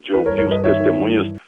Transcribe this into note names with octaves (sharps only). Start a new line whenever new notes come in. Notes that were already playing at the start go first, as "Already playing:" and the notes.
E3 B4
A#4 C#5
G2
A#4 C#5
G2 B4 D#5
D#3 C#5 E5
D#3
G2
E3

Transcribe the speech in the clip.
de ouvir os testemunhas